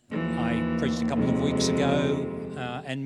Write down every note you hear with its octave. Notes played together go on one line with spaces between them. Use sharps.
D#2 E3 F3
F2 C3 G#3